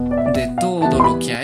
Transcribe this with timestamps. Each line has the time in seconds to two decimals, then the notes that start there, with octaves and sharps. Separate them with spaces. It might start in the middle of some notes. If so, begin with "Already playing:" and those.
Already playing: B2 B3
0.11 D5
0.17 E5
0.26 D5
0.34 E5
0.58 F5
0.81 E3 G3 B3 A5
1.00 C6
1.04 B5